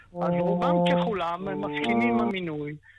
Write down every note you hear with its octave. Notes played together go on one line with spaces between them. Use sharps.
F3
F3
D3
A#2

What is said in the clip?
אז רובם ככולם מסכימים עם המינוי,